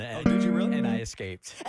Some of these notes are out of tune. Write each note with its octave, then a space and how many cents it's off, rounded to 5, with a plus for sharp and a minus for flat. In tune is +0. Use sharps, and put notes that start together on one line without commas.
G3 -10 A#3 +5